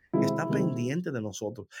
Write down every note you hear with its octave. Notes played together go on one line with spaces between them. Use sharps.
C3 D#3 G#3 C4 E4
C3 D#3 G#3 C4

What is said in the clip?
está pendiente de nosotros.